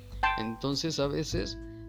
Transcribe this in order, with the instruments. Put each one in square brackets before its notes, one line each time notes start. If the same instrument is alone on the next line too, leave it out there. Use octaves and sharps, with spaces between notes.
[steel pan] G5 A5 C6